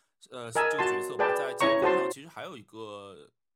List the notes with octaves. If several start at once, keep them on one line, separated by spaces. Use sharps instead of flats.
A#4 D#5 G#5 A5 E6
F#4 A5 C6
G#4 B4 D5 G5 A5
C#4 E4 C#5 A#5 C#6
F#4 C5 A5 C6